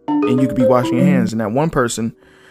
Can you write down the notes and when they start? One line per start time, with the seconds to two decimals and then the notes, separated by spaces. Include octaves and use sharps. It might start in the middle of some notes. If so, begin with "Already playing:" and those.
0.08 D4
0.22 G#4
0.38 D5
0.60 C5
0.83 E4
0.99 F#3